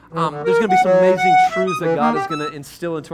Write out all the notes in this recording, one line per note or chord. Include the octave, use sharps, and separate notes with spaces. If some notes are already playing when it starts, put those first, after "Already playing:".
E3
D3
A#4
F#5
F#3
F#5
E5
D#6
E3
A#3
G4
E6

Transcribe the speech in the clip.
um, there's going to be some amazing truths that God is going to instill into